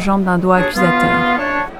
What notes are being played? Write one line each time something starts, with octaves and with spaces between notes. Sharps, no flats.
F#3 D4 G4 G#4 C#5
B3 F4
D4 C#5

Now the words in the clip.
jambes d'un doigt accusateur.